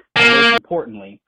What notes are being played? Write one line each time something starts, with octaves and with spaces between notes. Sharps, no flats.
A#3